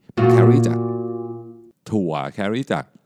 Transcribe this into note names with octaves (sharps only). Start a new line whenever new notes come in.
A#2 F4 F#4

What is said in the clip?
เป็นแคลอรี่จากถั่ว แคลอรี่จาก